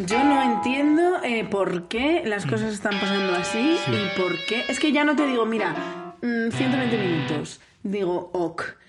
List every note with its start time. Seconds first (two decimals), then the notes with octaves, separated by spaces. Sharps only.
0.10 E4 G#4 B4
2.92 G3 G#5
3.93 C#5
5.17 F4 G4 A4 A#4 F5 F#5
5.56 D4 E4 G4 A#4
5.75 F3 F#3 C#4 E4 F4
6.53 C3 B3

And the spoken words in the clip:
Yo no entiendo eh, por qué las cosas están pasando así Mm. Sí. y por qué. Es que ya no te digo, mira, mm, 120 minutos. Digo, ok.